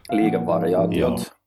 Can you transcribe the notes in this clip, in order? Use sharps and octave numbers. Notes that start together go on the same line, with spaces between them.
F5
A#2 F3 F#5
G#2 F3 F5
G#2 F3
A#2 F#3